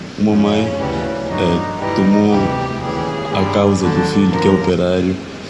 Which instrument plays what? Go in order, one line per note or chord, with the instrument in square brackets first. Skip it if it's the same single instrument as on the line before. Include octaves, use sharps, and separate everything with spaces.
[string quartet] F#2 C#3 F3 C#4
D2 C#3 E3 G3
G2 D3 F#3 D#4
G2 E3 G3 D#4
D2 C3 E3 G3 G4
D#2 C#3 E3 G3 G#4
G2 D3 G3
D#2 D3 F#3 A4
F#2 D3 F3 A#4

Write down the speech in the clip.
uma mãe é, tomou a causa do filho que é operário